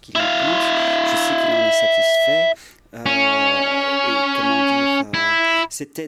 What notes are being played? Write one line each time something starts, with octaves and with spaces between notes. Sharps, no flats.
E4 F5
C#4
E4